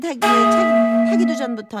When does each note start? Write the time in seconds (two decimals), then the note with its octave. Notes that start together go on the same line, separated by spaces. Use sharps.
0.22 A#3 G#4 E5